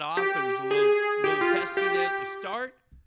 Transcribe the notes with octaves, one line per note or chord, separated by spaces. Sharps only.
G4
G#4
G4
F4
G4